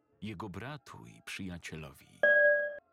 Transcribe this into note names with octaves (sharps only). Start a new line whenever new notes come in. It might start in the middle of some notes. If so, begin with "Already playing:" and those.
D5